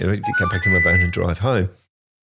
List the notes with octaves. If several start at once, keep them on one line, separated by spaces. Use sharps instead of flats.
G#5
F#6
D6
A6
B6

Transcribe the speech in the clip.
you know, get back in my van and drive home.